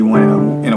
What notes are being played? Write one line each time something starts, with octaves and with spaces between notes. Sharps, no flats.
D3 G4
D3